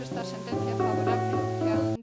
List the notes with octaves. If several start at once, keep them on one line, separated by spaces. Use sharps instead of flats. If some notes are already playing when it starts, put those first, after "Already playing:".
Already playing: C3 C5
F#3
A2 G4
F#4
A2
F#4
A2 F#4
E4
A2